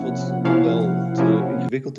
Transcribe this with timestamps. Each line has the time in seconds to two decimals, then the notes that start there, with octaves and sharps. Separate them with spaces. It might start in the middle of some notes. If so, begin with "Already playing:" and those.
Already playing: C3 F3 A#3 C#4 E4 F#5
0.45 C3 F3 A#3 C#4 E4 F5
1.18 C3 F3 A#3 C#4 E4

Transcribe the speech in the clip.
wat dan wel te ingewikkeld